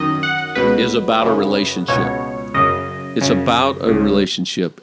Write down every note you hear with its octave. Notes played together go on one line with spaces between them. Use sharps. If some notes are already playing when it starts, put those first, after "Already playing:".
Already playing: F#2 D#3 D#5
F#5
C#2 B2 B4
F#2 C#3
C#2 B2 C#5
F#2 C#3 D#5
F#2 C#3
C#2 C#3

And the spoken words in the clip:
is about a relationship. It's about a relationship.